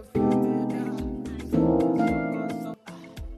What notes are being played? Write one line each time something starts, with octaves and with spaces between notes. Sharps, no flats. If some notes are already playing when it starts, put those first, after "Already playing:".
C3 G#3 B3 D#4 G4 A4
E3 A#3 C4 C#4 D#4 A4
A3 D4 F5